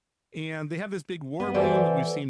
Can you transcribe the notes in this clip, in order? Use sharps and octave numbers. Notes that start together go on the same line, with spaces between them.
B3
E3 F#4 A4 C5 D5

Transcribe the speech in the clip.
And they have this big war room that we've seen